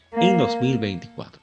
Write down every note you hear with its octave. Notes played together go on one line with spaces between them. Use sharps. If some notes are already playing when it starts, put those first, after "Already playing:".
A#3